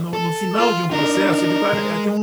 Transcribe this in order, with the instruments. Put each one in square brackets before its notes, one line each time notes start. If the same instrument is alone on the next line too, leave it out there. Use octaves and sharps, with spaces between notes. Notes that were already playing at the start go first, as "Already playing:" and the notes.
[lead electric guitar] A4
[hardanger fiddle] F4
[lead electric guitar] D4 D#4 [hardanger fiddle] A#4
[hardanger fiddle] A#4
[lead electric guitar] G#3